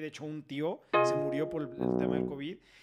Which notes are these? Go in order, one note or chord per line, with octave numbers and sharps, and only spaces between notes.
F4 G#4 D#5
B1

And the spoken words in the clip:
De hecho, un tío se murió por el, el tema del COVID.